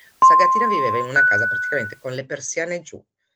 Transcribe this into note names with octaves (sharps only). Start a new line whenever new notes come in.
C6
F#6